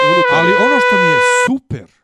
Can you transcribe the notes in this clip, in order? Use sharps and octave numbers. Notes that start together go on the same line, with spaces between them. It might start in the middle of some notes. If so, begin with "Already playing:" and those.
Already playing: C5
B4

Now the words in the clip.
Unutar ali je. ono što mi je super